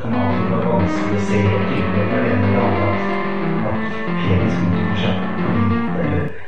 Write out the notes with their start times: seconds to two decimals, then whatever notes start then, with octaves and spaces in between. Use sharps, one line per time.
0.13 B3
0.30 F#3
0.47 F2
0.63 F2
0.79 D#4
0.95 G3
1.12 G3
1.29 G3
1.45 F#3
1.61 A3
1.78 F#3
1.94 A3
2.11 B3
2.27 B3
2.43 G3
2.60 E4
2.75 F4
2.93 G3
3.09 F4
3.24 G3
3.41 E3
3.58 A2
3.74 A3
3.91 A3
4.07 F3
4.24 C3
4.39 F3
4.56 F2
4.73 A3
4.89 F#2
5.05 F#2
5.22 A3
5.38 F3
5.54 A#3
5.70 A#3
5.87 F2
6.03 D3